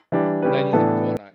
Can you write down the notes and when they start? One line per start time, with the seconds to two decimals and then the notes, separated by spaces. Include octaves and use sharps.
0.12 E3 G3 D4 G4
0.42 C#3 G3 C#4 G4 B4
0.73 A2 E3 B3 D4 A4